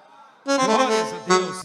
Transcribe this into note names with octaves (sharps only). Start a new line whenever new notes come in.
C#4
C4
A3
C4
A3
F#3